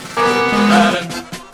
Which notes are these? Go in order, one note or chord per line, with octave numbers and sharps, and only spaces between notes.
B3 A#4 G#5 D6
G#3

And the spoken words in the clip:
Proletären,